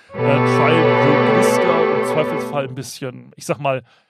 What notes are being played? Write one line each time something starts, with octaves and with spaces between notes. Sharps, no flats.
B2 A3 G4 A4 B4 C#5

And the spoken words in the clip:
äh, Trial Register im Zweifelsfall ein bisschen, ich sag mal,